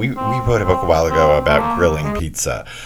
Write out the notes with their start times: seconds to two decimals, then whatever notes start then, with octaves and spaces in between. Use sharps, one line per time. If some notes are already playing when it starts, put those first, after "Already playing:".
0.17 C4
0.63 C4
1.10 C4
1.49 A3
1.57 A#3
2.04 G#3